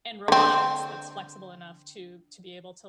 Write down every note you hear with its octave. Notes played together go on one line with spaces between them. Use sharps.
D3 C4